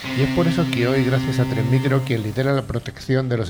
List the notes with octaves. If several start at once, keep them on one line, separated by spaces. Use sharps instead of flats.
C3 C4